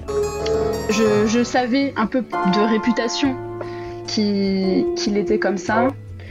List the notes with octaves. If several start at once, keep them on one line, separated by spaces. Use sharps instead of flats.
C#3
G#5
D2
C#2
A#5
C4
B2
D4 F4 C6
F4 F#4
F#4 B4 C5 E5 F#5 C#6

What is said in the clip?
je, je savais un peu de réputation qu'il était comme ça,